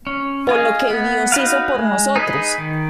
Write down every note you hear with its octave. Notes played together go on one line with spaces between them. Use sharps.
C#4
F4 G#4 D#5
B3
D#4 F#4 B4 F5
G#3
D#4 G#4 B4 D#5
D#3